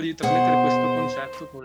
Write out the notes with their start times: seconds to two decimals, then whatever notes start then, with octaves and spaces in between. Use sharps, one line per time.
0.23 B2 G#4 C5 F#5